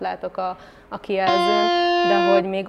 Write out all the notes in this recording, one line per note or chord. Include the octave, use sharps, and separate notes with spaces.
F4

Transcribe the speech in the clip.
látok a, a kijelzőn, de hogy még